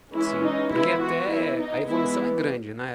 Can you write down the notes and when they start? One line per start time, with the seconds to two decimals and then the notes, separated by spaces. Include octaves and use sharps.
0.14 E3 G#3 C#4 E4
0.43 D#4
0.72 E3 G#3 B3 E4
1.00 F#4
1.29 E3 B3 E4
1.59 D#4
1.87 E3 G#3 B3 E4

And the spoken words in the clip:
Sim, porque até a evolução é grande, né?